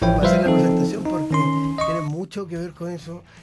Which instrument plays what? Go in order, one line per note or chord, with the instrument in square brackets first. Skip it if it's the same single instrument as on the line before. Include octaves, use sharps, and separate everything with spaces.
[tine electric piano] A1 F3 E4 C#5 G5
F3 G3 B4 C5 E5 F5
F3 C4 D#4 A4
D#4
D#3 C#4 C6
D#5 C#6